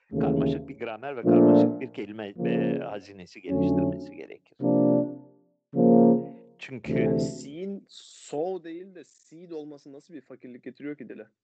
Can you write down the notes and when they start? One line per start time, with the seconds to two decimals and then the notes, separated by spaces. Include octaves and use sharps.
0.11 D#2 C#3 E3 A3
1.25 A#2 F3 A3 D4
2.36 C#3 F3 A#3
3.48 F2 D3 F#3 A3 C#4
4.61 C3 F3 A#3 D4
5.73 C#3 F3 A#3
6.86 D2 C3 E3 A3